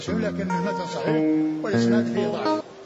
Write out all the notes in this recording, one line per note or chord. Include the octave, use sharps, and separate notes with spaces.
F2
A#4
D#3
A#2
G#3
D#4